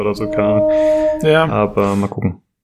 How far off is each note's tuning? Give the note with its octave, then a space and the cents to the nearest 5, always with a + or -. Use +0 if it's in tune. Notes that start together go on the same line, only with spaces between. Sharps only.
D#4 -10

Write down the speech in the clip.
oder so, keine Ahnung. Ja. Aber mal gucken.